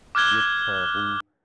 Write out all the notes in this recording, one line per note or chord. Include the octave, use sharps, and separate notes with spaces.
D6 F6 F#6 G#6 G7